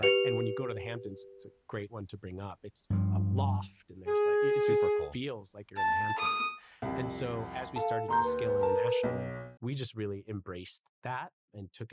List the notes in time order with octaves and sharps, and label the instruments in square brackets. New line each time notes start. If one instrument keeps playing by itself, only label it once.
[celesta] G4 B4 C#7 F7
[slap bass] G2 F3
[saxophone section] G#4
[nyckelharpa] A5
D#6
[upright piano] C2 F2
[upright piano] A4 A5 [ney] F5
[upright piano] D#2 C6 G6 [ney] A#5
[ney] B4
[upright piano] A#4 A5
B1